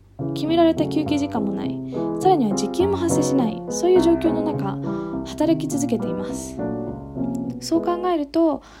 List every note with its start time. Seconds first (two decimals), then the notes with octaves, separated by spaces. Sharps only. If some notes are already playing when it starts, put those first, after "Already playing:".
0.19 C#3 E3
0.48 E2
0.76 C#3 F#3 A3 C#4
1.06 G2
1.35 E3 G#3 C4
1.63 C3
1.92 E3 G#3 B3
2.22 D3
2.51 G3 C4 F4 G#4
2.80 F#2
3.09 C#3 F#3 B3 D#4
3.38 F3
3.68 G#3 B3
3.96 C2
4.25 B2 G#3 C4 D#4
4.54 C#3
4.84 E3 G3
5.13 C2
5.41 C3 D#3
5.71 A#2
5.99 G3 B3 D#4
6.29 C2
6.57 A#2 F#3 A3 D4
6.87 C#2
7.16 C3 F3 A#3 C#4
7.44 B2
7.74 G#3 B3 E4 G#4